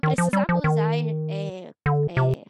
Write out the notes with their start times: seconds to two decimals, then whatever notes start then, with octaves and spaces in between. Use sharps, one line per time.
0.03 D#3
0.18 F3
0.33 G3
0.49 F3
0.64 D#3
1.86 D3
2.17 C3